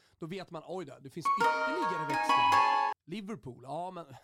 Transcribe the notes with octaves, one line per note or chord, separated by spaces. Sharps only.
C#6
A#4 D#5
C#5
D#4 G#5
G#5 B5 C#6
G#4 C#5 G#5 A5